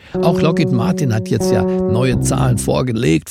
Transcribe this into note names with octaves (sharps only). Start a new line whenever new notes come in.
F#3
F#3
C2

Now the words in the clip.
Auch Lockheed Martin hat jetzt ja neue Zahlen vorgelegt,